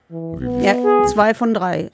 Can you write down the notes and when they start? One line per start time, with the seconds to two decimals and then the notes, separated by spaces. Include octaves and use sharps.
0.11 E3
0.43 B3
0.83 G#4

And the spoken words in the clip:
Wie, wie, Ja, zwei von drei.